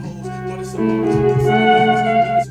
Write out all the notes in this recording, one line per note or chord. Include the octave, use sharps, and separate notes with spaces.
F#4
A3 E4
F#4 G#4
A3 F#5
F5